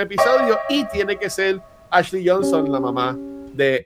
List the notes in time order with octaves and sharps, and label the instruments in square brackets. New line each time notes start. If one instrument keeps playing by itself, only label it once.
[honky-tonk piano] C#5 D#5 E5 G5 C#6 D6
[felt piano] C#4 G4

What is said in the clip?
episodio y tiene que ser Ashley Johnson, la mamá de